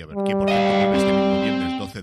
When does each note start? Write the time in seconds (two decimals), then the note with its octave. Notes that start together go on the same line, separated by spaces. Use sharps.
0.14 G3
0.48 D#5 F5
0.94 C4